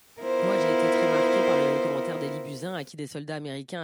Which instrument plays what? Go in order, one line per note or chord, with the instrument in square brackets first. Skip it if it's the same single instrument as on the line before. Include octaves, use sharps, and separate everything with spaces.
[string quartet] B3 E4 F4 A#4 C5